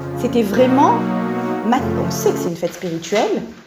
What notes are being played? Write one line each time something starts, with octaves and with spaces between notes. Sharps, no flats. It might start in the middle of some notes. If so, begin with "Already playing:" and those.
Already playing: F2 C#3 F3
B2 F#3 A#3 D#4 F#4
F#2 C#3 F3 A3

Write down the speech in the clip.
c'était vraiment. On sait que c'est une fête spirituelle,